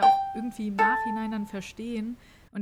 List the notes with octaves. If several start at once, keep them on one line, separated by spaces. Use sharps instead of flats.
G5
A4